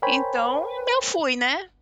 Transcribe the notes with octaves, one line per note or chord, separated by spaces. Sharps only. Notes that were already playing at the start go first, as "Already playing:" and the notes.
A#4 C5 C#5 G5 G#5 B5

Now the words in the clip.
Então, eu fui, né?